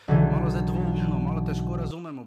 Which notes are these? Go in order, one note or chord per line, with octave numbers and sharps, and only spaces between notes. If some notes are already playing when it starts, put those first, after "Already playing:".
B1 D3 E3